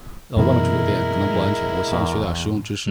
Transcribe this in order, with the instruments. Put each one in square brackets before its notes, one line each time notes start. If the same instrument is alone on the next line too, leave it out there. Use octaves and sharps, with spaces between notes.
[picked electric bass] F#2 B2 E3 [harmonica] G#3 E4 A#4